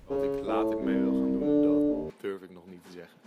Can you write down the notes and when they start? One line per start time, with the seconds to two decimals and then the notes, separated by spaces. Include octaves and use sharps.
0.10 C#3
0.47 A2
0.81 C2
1.41 D3
1.90 D#2